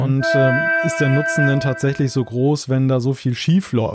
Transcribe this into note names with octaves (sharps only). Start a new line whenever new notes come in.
E4 E5 G6